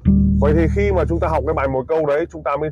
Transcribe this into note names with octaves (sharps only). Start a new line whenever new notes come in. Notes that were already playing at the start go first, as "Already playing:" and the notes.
D1 G3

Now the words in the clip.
Vậy thì khi mà chúng ta học cái bài một câu đấy, chúng ta mới